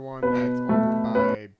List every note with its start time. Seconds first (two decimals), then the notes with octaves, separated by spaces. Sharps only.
0.23 B2 B4
0.69 A3
1.15 C#4 B4